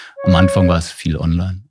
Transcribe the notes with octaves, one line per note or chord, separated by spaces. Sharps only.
C#5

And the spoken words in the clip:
Am Anfang war es viel online.